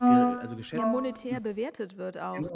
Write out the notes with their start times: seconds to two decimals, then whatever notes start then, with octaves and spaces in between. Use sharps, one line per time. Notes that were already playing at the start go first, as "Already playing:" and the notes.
Already playing: B3
0.77 A3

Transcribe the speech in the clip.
also geschätzt. Ja, monetär bewertet wird auch, genau.